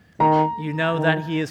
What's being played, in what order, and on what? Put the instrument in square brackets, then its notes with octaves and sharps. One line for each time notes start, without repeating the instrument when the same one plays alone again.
[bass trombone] D#3 [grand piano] A#5
[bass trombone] D#3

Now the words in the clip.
you know that he is